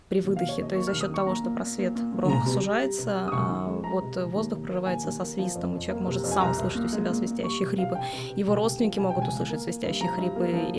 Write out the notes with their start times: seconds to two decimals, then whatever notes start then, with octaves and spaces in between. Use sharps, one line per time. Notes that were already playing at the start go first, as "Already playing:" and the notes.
0.24 D#2
0.37 D#2 F5
0.49 C#5
0.58 D#2 D#5
0.75 A#3 C#6
0.87 F6
0.93 D#2
1.01 D#6
1.09 D#3 C#6
1.26 A#2 A#5
1.43 A#2
1.61 A#2
1.78 A#2
1.95 A#2
2.12 A#2
2.29 C#2 A#5
2.46 G3
2.64 G3
2.81 G3
2.98 C3
3.15 G3
3.28 D#6
3.32 C#2 C#6
3.50 D#3
3.66 G#3
3.84 G#3 A#5
4.01 C3
4.19 C#2
4.35 D#2
4.52 D#2
4.70 A#3
4.86 D#2 G#5
5.04 D#2
5.21 A#3
5.39 F3
5.55 F2
5.73 F2
5.89 A#3
6.06 C3
6.24 F2
6.32 G#5
6.41 C2 A#5
6.58 C2
6.75 A#2
6.93 G#3
7.10 A#2
7.27 A#2
7.44 G3 C#6
7.61 C3
7.78 C3 F5
7.95 C3 G5
8.13 C3
8.30 C3
8.47 C#2
8.64 C3
8.81 F3
8.98 C3 G#5
9.10 G5
9.16 C#2
9.22 G#5
9.32 C#2
9.49 A#3
9.67 A#3
9.84 G2
10.01 F3 A#5
10.18 G2
10.36 A#3
10.53 F3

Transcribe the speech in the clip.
при выдохе, то есть за счет того, что просвет бронха угу. сужается, а, вот воздух прорывается со свистом, и человек может сам слышать у себя свистящие хрипы. Его родственники могут услышать свистящие хрипы и